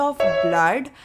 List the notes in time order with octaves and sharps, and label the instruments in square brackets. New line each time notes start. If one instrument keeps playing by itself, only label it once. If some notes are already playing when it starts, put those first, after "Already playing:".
[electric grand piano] C#5 E5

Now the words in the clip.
of blood